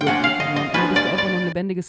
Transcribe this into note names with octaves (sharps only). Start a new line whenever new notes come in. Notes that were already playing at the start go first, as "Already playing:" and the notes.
G5
D3 F3 A#3 C#4 F#5
F5
D#5
D#5
D3 F3 A#3 C#4 B4
D5
D5